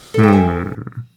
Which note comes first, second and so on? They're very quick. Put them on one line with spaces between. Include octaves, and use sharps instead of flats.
A4 E5 G5 C5 G#5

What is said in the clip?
Hm.